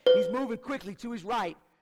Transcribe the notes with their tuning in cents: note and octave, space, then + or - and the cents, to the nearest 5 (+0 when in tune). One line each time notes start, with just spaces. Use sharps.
B4 +40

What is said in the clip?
He's moving quickly to his right,